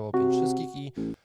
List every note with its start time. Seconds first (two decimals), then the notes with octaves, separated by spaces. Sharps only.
0.14 C3 F#4
0.96 A1